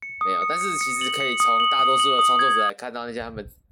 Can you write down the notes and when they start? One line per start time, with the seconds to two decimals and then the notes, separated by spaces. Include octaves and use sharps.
0.02 C#7
0.21 D#6
0.42 C#7
0.61 C#7
0.81 C#7
1.01 F#7
1.20 C#7
1.40 D#6
1.60 F#7
1.79 D#6
2.00 F#7
2.19 D#6
2.39 G#6